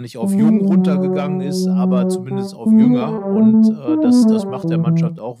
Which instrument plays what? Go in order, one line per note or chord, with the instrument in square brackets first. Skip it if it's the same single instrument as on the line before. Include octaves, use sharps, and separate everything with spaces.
[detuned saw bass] G3
A3
G3
F#3
G3
A3
B3
A3
G3
A3
A3
D#4
B3
A3
G3
E3
E3